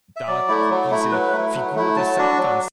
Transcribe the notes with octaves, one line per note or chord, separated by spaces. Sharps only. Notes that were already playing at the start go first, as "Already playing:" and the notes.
E5
F#3 D5
A3 E4
F#3
A3 E4
F#3 B4
A3 E4
F#3
A3 E4
F#3 A5
D4 F#4
F#3